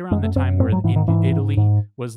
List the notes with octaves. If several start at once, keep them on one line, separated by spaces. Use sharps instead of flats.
F#2 G#3
A3
F#2 C4
G#2 C4
F#3
G#2 E3
D#3
G#2 E3
G#2
G#2